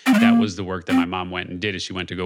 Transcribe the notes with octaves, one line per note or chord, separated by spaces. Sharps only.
C4
G#3
A#3
C4